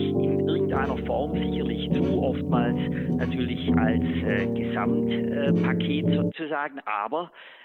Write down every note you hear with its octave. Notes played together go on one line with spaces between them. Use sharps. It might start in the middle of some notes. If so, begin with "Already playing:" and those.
Already playing: G2 D3 G3 C4 F4
G2 D3 G3 C4 F4
D2 D3 F#3 A#3
D2 D3 F#3 A#3
F1 F2 D3 F#3 B3
F1 F2 D3 F#3 B3
F1 E2 B2
F1 E2 B2
A#2 G3 A#3
A#2 G3 A#3
A#1 G#2 F3 A3 D4
A#1 G#2 F3 A3 D4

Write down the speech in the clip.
in irgendeiner Form sicherlich zu, oftmals natürlich als äh, Gesamtpaket äh, sozusagen, aber